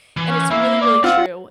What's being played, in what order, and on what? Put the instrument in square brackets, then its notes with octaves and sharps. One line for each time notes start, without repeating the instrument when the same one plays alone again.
[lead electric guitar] E3
[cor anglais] C#4
[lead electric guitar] A#3 [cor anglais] E4
[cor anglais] D5
[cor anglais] C4 [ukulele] F4 [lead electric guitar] F#5